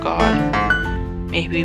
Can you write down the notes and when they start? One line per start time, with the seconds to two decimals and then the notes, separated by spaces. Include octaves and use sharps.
0.20 A3
0.32 D3
0.53 G#2
0.70 F#6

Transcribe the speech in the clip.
God. Maybe